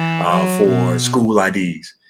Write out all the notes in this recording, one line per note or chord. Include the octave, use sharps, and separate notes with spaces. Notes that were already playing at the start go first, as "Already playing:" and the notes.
Already playing: E3
F#3
B2